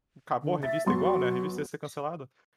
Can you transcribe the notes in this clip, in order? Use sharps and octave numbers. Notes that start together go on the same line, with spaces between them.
D3
E5 A6
F#2 B3 F#4 C6